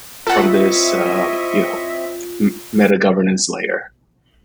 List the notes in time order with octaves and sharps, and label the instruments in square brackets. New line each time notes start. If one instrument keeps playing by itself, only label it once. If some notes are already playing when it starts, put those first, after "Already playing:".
[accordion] C4 E5 [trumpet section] E4 C#5 D#5 [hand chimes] F4 [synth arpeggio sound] A4 F#5